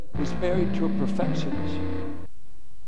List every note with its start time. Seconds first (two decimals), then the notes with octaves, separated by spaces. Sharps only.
0.15 A#1 F3
0.53 E3 G3
1.22 D#3 F3 C4
1.52 F2 D4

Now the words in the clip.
was married to a perfectionist.